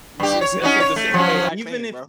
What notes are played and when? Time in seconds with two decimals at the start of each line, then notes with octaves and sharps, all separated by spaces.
0.20 G2 G4
0.41 C#5
0.62 C#4 D#4 F#4
0.80 C#5
0.96 A3
1.14 F3 F#3 C#4